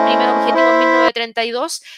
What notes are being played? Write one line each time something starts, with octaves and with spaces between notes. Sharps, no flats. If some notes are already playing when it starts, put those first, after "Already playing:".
Already playing: A3 C#4 E4 C5 D#5
E4 C5 E5